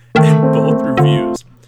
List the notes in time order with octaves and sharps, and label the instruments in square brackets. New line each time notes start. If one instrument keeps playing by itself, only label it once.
[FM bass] D#3 [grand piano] A3
[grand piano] C4
A3
[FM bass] D3 [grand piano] F4